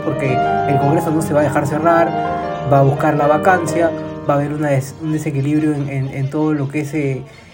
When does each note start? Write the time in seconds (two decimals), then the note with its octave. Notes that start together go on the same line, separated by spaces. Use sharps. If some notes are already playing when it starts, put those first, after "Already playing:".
Already playing: G#2 D#3 D5
0.10 G#1 D#5
0.28 G3 F5
0.46 G#2 G5
0.64 D#3 F5
0.81 F3 G#5
1.00 G#3
1.18 G2
1.35 D#4
1.53 F3
1.71 G#3
1.89 D#3 G5
2.07 A#3 F5
2.25 D#2 C5
2.43 D#2 D5
2.61 D#3
2.79 A#3
2.96 D#3 D#5
3.15 A#3
3.23 D5
3.32 G2
3.50 D#4 C5
3.68 D#3 D#5